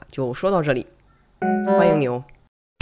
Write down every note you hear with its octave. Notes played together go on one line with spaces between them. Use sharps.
F#3 G#3 F#5
G3